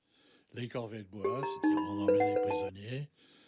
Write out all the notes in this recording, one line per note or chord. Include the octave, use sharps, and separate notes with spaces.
G4
A#5
D#4
B5
B4
F#5
B4
A5